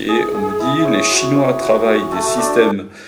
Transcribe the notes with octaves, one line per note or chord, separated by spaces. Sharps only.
G#4
G#4
E4
C#5
F#4
C#5
F#4
F#4
A3
D4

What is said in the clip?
Et on me dit, les Chinois travaillent des systèmes